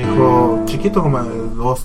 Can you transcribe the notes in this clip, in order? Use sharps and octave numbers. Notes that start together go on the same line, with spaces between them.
G2 A3 E4